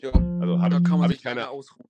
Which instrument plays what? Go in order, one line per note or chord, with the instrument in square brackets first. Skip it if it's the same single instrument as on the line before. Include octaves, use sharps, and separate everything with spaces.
[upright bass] F3